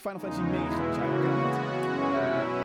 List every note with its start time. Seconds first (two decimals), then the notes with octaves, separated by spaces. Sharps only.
0.13 E2 C#3 G#3 D#4
0.52 E2 B2 G#3 B3 E4
0.91 C#3 E3 A#3 C#4 F#4
1.31 C#3 G#3 B3
1.70 F#2 E3 G#3 C#4
2.09 B2 F#3 C#4 E4